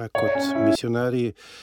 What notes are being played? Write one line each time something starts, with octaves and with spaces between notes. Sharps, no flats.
C#5
C#4
E4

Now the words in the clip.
Kot misionarji